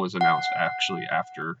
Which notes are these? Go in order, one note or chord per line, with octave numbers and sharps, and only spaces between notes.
F#5